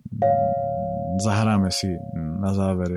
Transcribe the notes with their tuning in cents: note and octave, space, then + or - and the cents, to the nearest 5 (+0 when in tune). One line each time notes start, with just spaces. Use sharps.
C#5 +0 F5 -5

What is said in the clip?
Zahráme si na záver